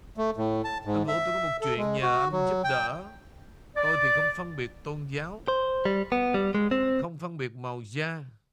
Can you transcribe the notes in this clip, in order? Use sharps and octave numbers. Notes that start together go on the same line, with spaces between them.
A3
A2
A5
G#2
E5
A4
G#3
F#4
F#3
G5
D5
C5
G3
B3
G3
G#3
C4